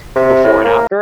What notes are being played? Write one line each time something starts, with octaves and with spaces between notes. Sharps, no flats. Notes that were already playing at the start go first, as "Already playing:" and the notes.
C3
A2
A#3